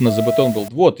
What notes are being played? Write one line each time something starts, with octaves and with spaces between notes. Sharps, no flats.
E5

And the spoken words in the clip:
на Забетон был. Вот,